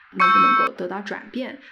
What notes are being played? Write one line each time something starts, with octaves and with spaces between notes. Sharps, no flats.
C#6 E6 G6 C#7